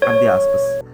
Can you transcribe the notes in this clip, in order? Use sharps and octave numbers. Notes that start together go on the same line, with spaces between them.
C#5